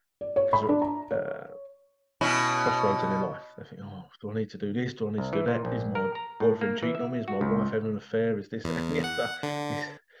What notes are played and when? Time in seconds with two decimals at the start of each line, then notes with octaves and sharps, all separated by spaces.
0.21 D5
0.36 C#5
0.53 B5
0.69 D4
0.82 A#5
1.11 C#5
2.21 B2 C#4 E4
5.18 C2
5.33 E3
5.48 A#2
5.65 A#1
5.95 A#4
6.15 A#5
6.40 A2
6.61 A#3
6.83 E3
6.95 E5
7.28 F#4
7.41 C#2
8.64 E2
9.04 F#5
9.43 D3